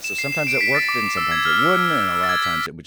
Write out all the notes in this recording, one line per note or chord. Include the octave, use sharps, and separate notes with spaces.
E7
C7
E7
D7
C7
B6
A6
D6
E6
G#6
F6
E6
E6
E6
E6
A6
G#6
B6